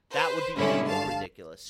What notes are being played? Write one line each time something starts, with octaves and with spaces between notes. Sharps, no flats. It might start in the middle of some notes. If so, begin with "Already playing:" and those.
B4 C5
G2 D3 G#3 C#4 E4
G2 F5 A5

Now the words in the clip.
that would be even more ridiculous.